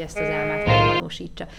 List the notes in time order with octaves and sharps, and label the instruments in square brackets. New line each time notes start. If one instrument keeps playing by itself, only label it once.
[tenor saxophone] G#3
[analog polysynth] B1 A2 A#4 [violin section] F4 C5